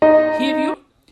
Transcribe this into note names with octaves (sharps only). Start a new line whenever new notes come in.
D#4 D#5